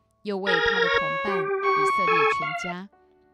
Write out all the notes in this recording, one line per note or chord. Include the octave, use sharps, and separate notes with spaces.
G#4 A#4 G#6 A#6
C#5
G4
C#6
A4 G#5
F5